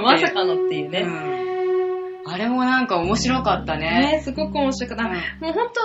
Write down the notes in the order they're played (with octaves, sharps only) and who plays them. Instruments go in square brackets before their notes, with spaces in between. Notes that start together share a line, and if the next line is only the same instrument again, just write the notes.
[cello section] F#4
F#4
[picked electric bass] C#2 [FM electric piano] F3
[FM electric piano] G#3 A#3
G3